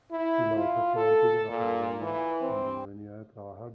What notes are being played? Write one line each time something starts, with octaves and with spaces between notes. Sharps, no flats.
E4
F4
A4
A#2
E3
C4